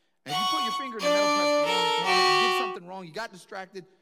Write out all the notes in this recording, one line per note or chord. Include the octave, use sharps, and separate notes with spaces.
F#5 C#6
D4 D5
A4 A#4
F#4 G4